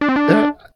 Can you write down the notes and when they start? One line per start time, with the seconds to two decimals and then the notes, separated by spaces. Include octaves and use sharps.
0.01 D4
0.09 C4
0.16 D4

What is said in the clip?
Uh,